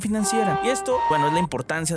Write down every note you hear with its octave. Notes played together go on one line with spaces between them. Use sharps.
G4
A#5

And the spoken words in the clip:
financiera. Y esto, bueno, es la importancia